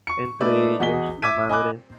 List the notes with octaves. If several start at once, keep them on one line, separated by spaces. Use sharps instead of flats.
C#6 C#7
A3 D#4 B4 D5 E5
E2 F#4 G#4 D#5 B6 G7
E5 D6 E6 G#6 B6 D#7
D#5 G#5 B5 D6 F#6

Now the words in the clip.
entre ellos la madre